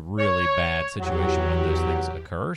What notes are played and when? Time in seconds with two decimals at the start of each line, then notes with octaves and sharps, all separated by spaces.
0.17 C#5
0.99 E2 F#3 G4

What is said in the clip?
really bad situation when those things occur.